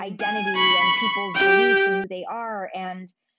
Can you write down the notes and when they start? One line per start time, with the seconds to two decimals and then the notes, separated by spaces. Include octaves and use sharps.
0.21 G#5
0.56 B5 C#6
1.35 G4 G5